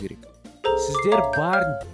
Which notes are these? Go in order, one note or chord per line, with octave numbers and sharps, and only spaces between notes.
G#4 A4 C5 A#5
D6 C7
C#5 E5 F5 A#5 D6
G6
C#5 F5 F6